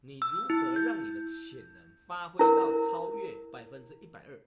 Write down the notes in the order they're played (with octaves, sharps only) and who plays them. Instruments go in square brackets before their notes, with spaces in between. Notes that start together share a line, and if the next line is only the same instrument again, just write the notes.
[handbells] E6
E4
G6
[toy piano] E4 A#4